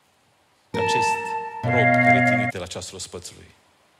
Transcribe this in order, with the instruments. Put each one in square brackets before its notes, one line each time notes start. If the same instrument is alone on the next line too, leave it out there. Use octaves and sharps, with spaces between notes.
[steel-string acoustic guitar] A#4 [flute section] A5
[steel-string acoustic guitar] B2 [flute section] C#5 D#5 F5